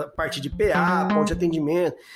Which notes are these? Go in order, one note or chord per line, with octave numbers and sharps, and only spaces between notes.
F3
F3
D#3
F3
F#3
G#3
F3